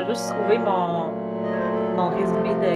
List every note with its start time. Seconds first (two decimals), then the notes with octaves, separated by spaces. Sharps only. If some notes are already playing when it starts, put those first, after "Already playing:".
Already playing: A#2 F#3 A#3 C#4
0.27 D#5
0.42 F5
0.85 A#2 F#3 A3
1.44 D#5
1.51 C#5
1.58 C5
1.72 A4
2.02 C3 F3 A3 F#4
2.16 F4
2.31 A4
2.45 A#4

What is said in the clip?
vais juste trouver mon, mon résumé de